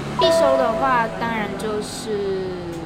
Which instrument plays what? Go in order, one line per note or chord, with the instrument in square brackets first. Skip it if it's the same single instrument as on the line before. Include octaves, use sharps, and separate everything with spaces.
[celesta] E5 B5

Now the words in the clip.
必修的话，当然就是